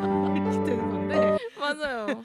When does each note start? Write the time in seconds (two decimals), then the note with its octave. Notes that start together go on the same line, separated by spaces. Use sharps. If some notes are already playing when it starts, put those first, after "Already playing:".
Already playing: G2 G3 G4
0.10 G2
0.28 G3
0.45 G2 A4
0.62 G3
0.79 G2
0.96 G3
1.14 G3 D#5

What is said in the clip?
이렇게 되는 건데 맞아요,